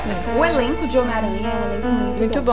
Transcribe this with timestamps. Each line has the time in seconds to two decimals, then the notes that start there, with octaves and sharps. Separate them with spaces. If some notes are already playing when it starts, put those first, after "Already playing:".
0.25 A#3
1.04 A3
1.44 A#3
1.83 B3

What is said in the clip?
Eu, o elenco de Homem-Aranha é um elenco muito, muito bom.